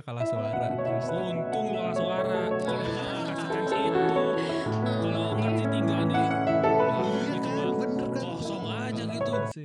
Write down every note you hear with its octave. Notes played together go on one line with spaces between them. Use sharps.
E4 E5
B3
B2 F#5
B2
C#5
E4 E5
B3
B4
B2
E5
B2
A3 F#5
F#3
E5
B2
C#5
B2
A3 C#5
F#3 A4
B2 C#5
B2 B4
E4
C#4
E3
E3
E4 A4
C#4
A4
E3
F#4
E3
B3 C#5
E3
E4
A2
B3
E3
E4
A2
E4
C#4
E3
E3
E4 F#5
C#4 F#5
E3 E5
E3 A4
A3 B4
F#3
C#4
B2
A3
F#3
C#4
B2
B3
E3
E4
A2
B3
E3
E4 E5
C#5
A2
B4